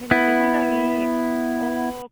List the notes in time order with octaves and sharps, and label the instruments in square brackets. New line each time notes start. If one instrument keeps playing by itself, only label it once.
[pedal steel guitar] B3 E4